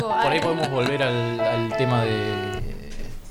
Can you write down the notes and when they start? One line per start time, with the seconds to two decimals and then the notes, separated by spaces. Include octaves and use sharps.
0.10 F#4 A5
0.42 F#4
0.74 E4
1.39 E4 E5
1.71 A4 E5
2.04 F#4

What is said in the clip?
por ahí Ay. podemos volver al, al tema de.